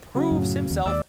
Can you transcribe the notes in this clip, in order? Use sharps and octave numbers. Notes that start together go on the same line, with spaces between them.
C#3 F#3
F#2 A2
D#2
D#2 G#3 D5 E6